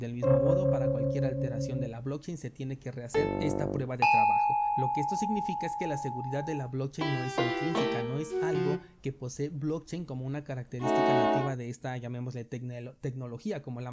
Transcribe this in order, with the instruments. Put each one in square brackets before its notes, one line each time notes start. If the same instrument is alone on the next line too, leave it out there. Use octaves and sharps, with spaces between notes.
[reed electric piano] C2 C#3 C#4 C5 C#5
[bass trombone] G1 [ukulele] A4
[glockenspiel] G#5 A5
[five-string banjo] E4 [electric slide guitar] G4
[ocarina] E4 [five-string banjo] F4 B4
[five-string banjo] A3 A#3
[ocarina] F#4
[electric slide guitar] F3
[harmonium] A3 C#4 D#4 [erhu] F#4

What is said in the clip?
Del mismo modo, para cualquier alteración de la blockchain se tiene que rehacer esta prueba de trabajo. Lo que esto significa es que la seguridad de la blockchain no es intrínseca, no es algo que posee blockchain como una característica nativa de esta, llamémosle tecnología, como la